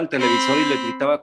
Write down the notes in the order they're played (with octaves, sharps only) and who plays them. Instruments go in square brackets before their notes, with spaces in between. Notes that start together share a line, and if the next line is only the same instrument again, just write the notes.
[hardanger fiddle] C4 B5